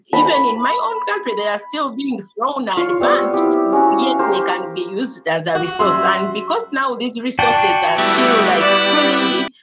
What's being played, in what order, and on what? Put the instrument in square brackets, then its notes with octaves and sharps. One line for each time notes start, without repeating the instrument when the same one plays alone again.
[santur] B5
F4 C#5 F5
G3 B3 C4
E4 G4
C#4 F#4
F5
G4 A#4 C5
[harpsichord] F#4
[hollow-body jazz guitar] F#3 G3 C#4 [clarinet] E5 [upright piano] C6
[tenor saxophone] D4 [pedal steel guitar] F#4 G5 A5
[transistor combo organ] G3 B3 [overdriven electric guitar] A3 G4 [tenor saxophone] E4
[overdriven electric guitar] E4 [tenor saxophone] D5